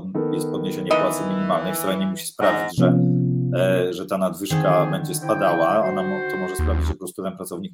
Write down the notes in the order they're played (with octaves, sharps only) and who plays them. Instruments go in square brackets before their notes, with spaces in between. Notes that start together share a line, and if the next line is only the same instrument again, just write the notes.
[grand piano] D#3 B3 A4
[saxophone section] E3 [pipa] D#4 E4 D#5
[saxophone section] G#2 D#4 [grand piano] F#5
[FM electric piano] C3 F3 B3 C#4 F4
[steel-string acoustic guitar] D3 D#3 [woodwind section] C4 G#4
[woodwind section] C4 E4 G5
F#4 C5
[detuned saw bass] D#2